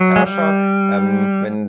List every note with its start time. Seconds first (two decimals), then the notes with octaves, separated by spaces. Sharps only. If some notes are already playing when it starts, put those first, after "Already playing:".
Already playing: F#3
0.16 G#3
0.26 G3